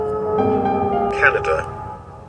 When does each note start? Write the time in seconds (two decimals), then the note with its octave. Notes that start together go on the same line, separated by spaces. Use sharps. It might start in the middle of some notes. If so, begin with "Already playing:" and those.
Already playing: G2 F5
0.37 G#1 G#2 G3 A#3 G5
0.65 G5
0.92 F5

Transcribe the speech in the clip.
Canada.